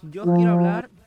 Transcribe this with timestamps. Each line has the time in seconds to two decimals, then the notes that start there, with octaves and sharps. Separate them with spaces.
0.25 F3